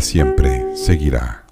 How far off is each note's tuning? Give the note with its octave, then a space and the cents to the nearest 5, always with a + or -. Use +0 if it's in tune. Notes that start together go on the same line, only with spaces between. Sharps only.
G4 -45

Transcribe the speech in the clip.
siempre seguirá